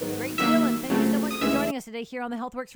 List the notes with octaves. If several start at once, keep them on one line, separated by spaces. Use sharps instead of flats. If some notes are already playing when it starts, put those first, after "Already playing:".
Already playing: G#2 D#3 F#3 B3
D#2 D#3 F#3 A#3 E5 E6
C#2 C#3 F#3 A3 C4
D#6
D2 C#3 E3 G#3 E5 E6